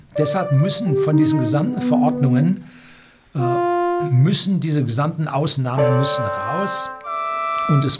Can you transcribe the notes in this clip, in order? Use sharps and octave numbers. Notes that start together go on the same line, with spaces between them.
D5
G4
D#4
B3
F4
C4 A4 C#5 D5
E5 D6